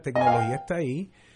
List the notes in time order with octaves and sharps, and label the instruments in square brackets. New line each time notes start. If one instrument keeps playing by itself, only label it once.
[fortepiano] D#5
G#5
F5
G5